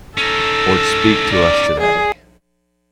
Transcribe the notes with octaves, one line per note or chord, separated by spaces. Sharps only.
C#4 D#4 A4
D5
G#4